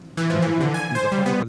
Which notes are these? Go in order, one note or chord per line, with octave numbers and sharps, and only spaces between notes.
E3
F3
E3
D3
G#5
C5
G3
B3